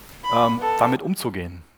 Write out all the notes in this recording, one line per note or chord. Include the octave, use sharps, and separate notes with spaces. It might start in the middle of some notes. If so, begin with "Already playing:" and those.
B5
B3 A4